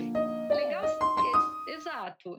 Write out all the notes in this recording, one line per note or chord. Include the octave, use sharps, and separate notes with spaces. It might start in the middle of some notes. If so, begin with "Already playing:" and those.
Already playing: D3 F3 A#3
D#5
D5
D#5
C6
C6
D#6